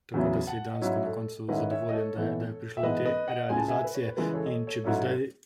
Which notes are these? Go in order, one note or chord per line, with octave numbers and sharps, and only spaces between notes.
E2 C#3 F#3 C#4 E4
F#5 A5
D#5
G#2 F#3 C#4 E4 C#5 E5
A4 C#5
G#2 D#3 G#3 C#4 E4 B4 D#5
C#5 E5
D#5
A4 C#5
G#2 E3 B3 E4
E5
G#2 E3 G#3 B3 B4 D#5
B4 D#5
D#5 F#5
C#2 C#3 G#3 G#5
A5
E5 G#5
B4
C#5
B4
C#3 E3 G#3 B4
A4 C#5
D#5
A4 C#5
A4 C#5
G#2 F#3 C#4 E4 A4 C#5